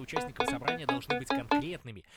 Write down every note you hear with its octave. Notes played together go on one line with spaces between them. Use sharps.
B3
B3
C#4
B3
C#4
B3
C#4
D4